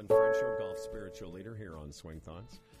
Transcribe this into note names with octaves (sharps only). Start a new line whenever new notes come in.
A4 C#5